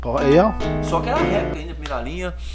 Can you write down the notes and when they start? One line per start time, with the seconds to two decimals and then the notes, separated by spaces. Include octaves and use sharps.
0.17 B3 G#4
0.32 A5
0.60 D#3 G#3 A3
1.16 B2 D3 F3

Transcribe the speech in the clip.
Aí, ó. Só que era réplica ainda, primeira linha.